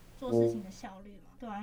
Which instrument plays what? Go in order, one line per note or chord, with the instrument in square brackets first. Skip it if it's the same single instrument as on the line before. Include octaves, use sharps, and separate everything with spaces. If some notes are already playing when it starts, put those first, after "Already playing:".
[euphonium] A#2